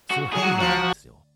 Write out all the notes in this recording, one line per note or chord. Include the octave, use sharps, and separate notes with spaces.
F#4
F#3 G#4
F#4
F3 F#4